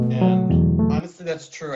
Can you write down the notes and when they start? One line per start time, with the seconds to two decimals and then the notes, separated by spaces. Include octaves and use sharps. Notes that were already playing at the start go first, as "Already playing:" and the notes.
Already playing: B2 A3
0.21 F#3
0.50 E2
0.79 A3